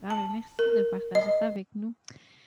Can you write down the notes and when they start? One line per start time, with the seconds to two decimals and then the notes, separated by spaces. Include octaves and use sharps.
0.10 A5
0.59 A#4
1.15 D#5